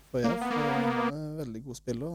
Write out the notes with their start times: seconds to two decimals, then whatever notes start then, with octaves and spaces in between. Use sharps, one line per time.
0.24 A#3
0.41 B3
0.50 A#3